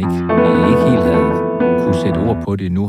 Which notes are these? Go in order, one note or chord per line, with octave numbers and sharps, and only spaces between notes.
F2
E3 A3
B3
A3
F2 B3
A3
B3
E3 A3
B3
A3
F2 B3
A3
B3
E3 A3
F2 B3
E3
E2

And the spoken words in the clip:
ikke, ikke helt havde kunne sætte ord på det nu.